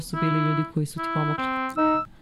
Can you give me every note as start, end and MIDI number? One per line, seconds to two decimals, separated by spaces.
0.14 0.67 64
0.98 1.35 64
1.38 1.69 60
1.77 1.96 63
1.77 2.01 88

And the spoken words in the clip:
su bili ljudi koji su ti pomogli.